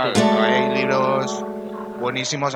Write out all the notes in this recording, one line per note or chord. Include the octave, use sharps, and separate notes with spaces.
F#3 G#3 A3 A4 D5